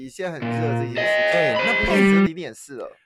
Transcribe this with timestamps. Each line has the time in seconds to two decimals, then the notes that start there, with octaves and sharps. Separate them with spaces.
0.42 A#2
0.97 A4 D#5
1.56 C5 B5
1.89 G3